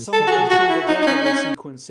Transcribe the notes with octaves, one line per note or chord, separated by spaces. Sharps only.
A4
F#4
G#4
F#4
E4
D#4
D#4
C#4
C#4